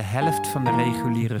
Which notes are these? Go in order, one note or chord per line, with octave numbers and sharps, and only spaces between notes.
G2 G#5
E3 A#3 A#5